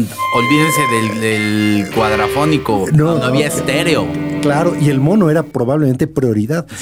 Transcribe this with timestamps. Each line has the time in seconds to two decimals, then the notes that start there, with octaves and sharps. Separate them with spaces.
0.18 C6
1.32 F5
1.92 C2 C4 G4
2.68 C#4
3.11 E3 A3
3.49 E2 D3 E3 F#3 G3 D#4